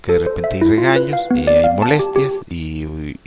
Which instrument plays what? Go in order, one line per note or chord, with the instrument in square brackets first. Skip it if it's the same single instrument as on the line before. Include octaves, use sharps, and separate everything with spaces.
[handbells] A4
C5
E5
E4
F4
B4
F5
B3
D5
F5
A5
G4
G4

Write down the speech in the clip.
que de repente hay regaños, eh, hay molestias y,